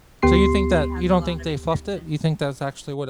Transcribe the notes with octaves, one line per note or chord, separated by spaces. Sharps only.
D2 B3 G4 C6 C7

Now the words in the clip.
so you think that you don't think they fluffed it you think that's actually what